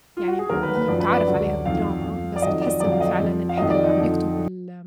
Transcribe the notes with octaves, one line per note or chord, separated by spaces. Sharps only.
F4
F#4
G#4
D#2 D3 F#3 A#4
B4
B4
F#2 F3 D5
B4
D5
D2 D3 F#3
F2 D#3 F#3 F5
F2 F3
D5
F2 D#3 F#3 D#5
D5
F2 D3 F#3 D5
F5
D#5
F2 F3
F5
F2 D#3 F#3 D#5
D5
D#4
F2 D3 F3